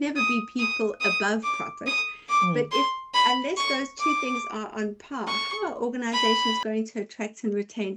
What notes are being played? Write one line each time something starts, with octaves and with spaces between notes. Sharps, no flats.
D#6
D#6
D#6
D6
D#6
D6
C6
B5
C#6
D6
C#6
B5